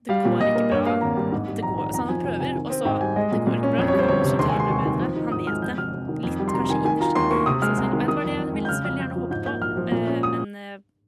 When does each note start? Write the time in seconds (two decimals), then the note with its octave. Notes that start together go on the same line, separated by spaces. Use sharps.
0.09 G3 F5
0.25 A#2
0.40 A#2 D#5
0.56 A#3
0.71 G2 C#5
0.86 A#3 F5
1.01 G#1 A#5
1.17 G3
1.32 G#2
1.47 G3
1.62 A#1 A#5
1.78 D#3 A#5
1.93 F2 A#5
2.09 F3 G#5
2.24 F1 G#5
2.39 C3 G#5
2.55 D#3
2.70 C4
2.85 G#2 G5
3.01 G3 G#5
3.16 G#3 D#5
3.32 A#2
3.47 A#2
3.63 C#4
3.78 F2 C#5
3.88 C#5
3.93 G3
3.99 C5
4.08 G1 C#5
4.24 C3
4.39 D#2 C6
4.49 G#5
4.55 G#3 C6
4.70 F1 C#6
4.86 D#3
5.01 F3
5.16 D#4
5.31 G#2 D#6
5.47 G#3 F6
5.62 F2 G6
5.78 F1 F6
5.93 F1
6.09 D#3
6.23 F2
6.39 G3
6.48 C6
6.54 F1 A#5
6.64 A#5
6.69 D#3 G#5
6.85 D#3 G#5
7.00 F4 A#5
7.15 D#2 C6
7.31 A#3 C#6
7.46 C3 D#6
7.62 G#3 F6
7.77 C2
7.93 D#3
8.08 D#3 D#6
8.24 F2
8.38 F2
8.54 G#3
8.65 G6
8.69 C#3 F6
8.85 F2 F6
8.99 F2 G6
9.16 F3
9.31 G#2 G6
9.46 A#3 G6
9.61 A#1 F6
9.77 F3
9.92 A#2
10.07 C#4
10.23 D#6